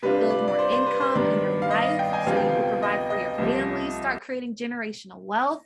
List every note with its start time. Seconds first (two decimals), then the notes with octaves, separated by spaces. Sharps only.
0.02 C3 G3 D4 F4 B4
0.31 D5
0.48 D5
0.59 C5
0.72 C5
0.86 B4
1.01 C5
1.14 G2 D#3 B3 D5
1.62 F5
1.71 D#5
1.85 D#5
1.99 G5
2.13 G#5
2.26 D2 C3 F3 B3 F5
2.37 G5
2.48 F5
2.82 D#5
3.10 D#5
3.38 C2 C3 F3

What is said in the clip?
build more income in your life so you could mm-hmm. provide for your family, start creating generational wealth.